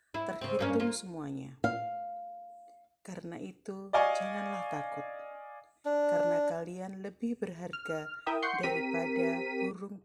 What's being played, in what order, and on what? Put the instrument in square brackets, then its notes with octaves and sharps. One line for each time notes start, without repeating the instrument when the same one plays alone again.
[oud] E4
C#3 C4
G2 A#3 C#4
A#3 F4
[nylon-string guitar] F5
[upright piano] D5 D#5 F5 G#5 C#6
[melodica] D4
[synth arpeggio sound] F6
E4 A#4 E5 G5 D#6
F#5 C6 C#6 G6 C7 C#7
C4 G4 A#4 B6 D#7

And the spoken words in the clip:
terhitung semuanya. Karena itu, janganlah takut, karena kalian lebih berharga daripada burung